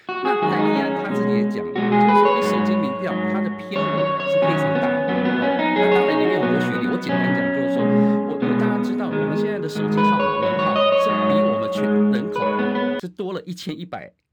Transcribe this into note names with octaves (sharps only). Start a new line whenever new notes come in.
F#4
G#4
F#2 D#3 G#3 F#4
D#4
C#4
B2 G#3
B2 G#3 F#4
G#4
B4
C#5
G#2 F#3
G#2 F#3
F#2 D#3 F#3 C#5
C#5
C#5
F#2 D#3 F#3 C#4
B3
F#2 F#3 B3
B3
C#4
D#4
F#2 F#3 G#4
C#5
D#4
F#4
B2 F#3 B3
B3
B2 F#3 C#4
B2 G#3
B2 G#3 B3
G#2 D#3 G#3
G#2 D#3 G#3
B4
C#5
G#2 F#3 C#5
C#5
D#5
C#5
G#2 F#3
G#2 G#3
B4
G#2 G#3 C#5
B3
B3